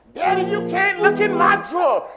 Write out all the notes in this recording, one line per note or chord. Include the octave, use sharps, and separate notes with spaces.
A#2 F3 A#3 F#4
E3 G#3 B3 G#4
G4